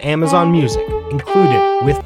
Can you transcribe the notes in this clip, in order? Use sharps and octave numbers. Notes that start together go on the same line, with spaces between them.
C#4
A4
G4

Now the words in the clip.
Amazon Music, included with